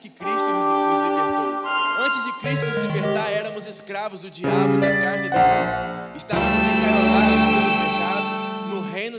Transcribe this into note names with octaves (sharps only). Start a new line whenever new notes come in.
D4 G4
C6 F6
D3 C#5 B6
A#4
G#3
D#3
G4 D#5
C#3 G3
D5 A6 B6
A#1 C5 F#5
D2 F3 G3 A3 G5 E6